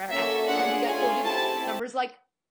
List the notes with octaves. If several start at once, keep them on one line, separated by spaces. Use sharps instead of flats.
A#3 C#4 F#4 A4 E5
D4 F4 G#4 F#5
A3 C#4 F4 G#4 G#5
C4 E4 G4 A5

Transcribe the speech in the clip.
our app and we got quoted numbers like